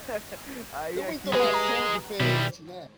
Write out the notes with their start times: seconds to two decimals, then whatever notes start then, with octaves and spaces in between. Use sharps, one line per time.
1.33 G#3 G4 G#4 B4
1.54 A#5
2.20 B2 D#3 G3 E4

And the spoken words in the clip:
aí Tem uma aqui, entonação diferente, né?